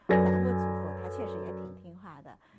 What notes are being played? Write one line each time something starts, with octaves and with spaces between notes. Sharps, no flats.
F#2 A4 B4 D5 G#5 A#6